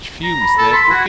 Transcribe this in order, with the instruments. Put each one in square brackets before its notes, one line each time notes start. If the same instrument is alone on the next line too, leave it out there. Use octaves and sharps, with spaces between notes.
[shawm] A#5
[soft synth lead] B5
[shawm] A4
[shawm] B5 [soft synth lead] C6
[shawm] F#4 [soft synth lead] G#6